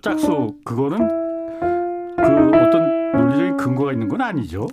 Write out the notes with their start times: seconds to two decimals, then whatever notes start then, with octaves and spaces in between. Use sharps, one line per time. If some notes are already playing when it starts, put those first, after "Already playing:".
0.08 D#4
0.23 D4
1.00 E4
1.62 F4
2.18 F4
2.23 E4
2.37 D#4
2.53 E4
3.14 C#4